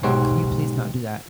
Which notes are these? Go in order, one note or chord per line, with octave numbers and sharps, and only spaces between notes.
B1 G#2 C3 C4 F#4 C#5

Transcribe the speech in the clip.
can you please not do that?